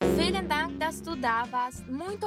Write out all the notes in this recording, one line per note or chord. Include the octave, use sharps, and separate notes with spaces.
C#2 F#2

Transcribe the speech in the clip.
Vielen Dank, dass du da warst. Muito